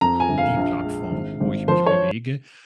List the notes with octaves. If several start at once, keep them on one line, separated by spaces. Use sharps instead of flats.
F2 A#5
G#5
G1
F5
A#1
G#3
G#1
G#1
F3 C5
C#5